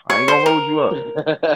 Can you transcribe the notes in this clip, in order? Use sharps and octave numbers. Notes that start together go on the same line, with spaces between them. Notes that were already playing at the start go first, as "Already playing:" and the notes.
C#5
C5
A#4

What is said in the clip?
I ain't gonna hold you up.